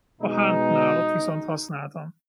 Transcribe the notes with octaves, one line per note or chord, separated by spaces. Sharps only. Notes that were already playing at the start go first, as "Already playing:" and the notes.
B2 G#3 D#4